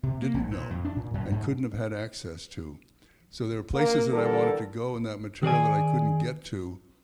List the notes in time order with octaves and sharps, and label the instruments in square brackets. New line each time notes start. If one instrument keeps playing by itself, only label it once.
[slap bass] C3
A#3
A#1
A#2
F2
D4
A#2
F#2
G#2
[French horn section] A#3
D3 E3 G3 A4 A#4
[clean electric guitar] D#3 G#4 D5 G#5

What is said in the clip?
didn't know and couldn't have had access to. So there were places that I wanted to go in that material that I couldn't get to